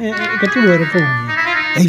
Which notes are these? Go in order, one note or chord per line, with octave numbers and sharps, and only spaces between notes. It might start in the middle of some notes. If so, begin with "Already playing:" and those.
F#4
F4
F#4
G4
G#4
F#4
E4
D#4
D4
D#4
E4
F4
D#4